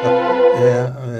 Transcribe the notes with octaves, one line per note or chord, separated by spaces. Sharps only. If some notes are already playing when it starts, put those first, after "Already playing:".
Already playing: C4 F4 A4 B4